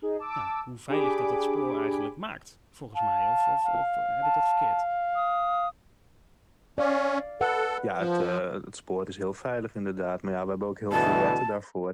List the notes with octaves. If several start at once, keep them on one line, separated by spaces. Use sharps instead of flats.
D#4 G#4
A5 D6 E6
D4 G4 G#4 G#5 B5 D6
F5 A5
F5
A5
D#6
C#4 D5 F5
A4 B4 F#5
F3
D2 B2 E3 A5